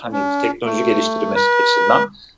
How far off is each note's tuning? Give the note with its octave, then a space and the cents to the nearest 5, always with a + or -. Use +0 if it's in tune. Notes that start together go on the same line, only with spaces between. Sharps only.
C#4 +45
A3 +25
B4 -40